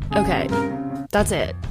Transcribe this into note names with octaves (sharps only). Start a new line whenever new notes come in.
C#3 G#4
C3
C#3 A#4
C#3
C#3